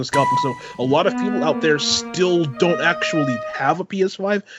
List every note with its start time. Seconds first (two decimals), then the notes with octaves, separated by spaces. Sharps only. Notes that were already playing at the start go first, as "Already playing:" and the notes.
0.14 B5
1.02 B3
1.48 A#3
2.55 D#5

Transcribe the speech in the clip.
of scalping. So a lot of people out there still don't actually have a PS5,